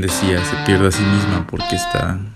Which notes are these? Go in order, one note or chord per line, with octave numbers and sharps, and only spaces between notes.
C4 D4
D3
A#2 D#3
F4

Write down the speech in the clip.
decía, se pierde a sí misma porque está